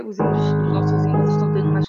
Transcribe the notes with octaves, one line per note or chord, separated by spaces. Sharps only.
G#1 G#4
G#2
D#3
G#1 G#4
D#3